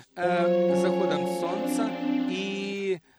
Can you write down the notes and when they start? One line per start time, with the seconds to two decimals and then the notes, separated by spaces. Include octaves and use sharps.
0.22 F3 F#3 C#5
0.69 C#4 G#4 A4
1.37 C4 D4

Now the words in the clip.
э, заходом солнца и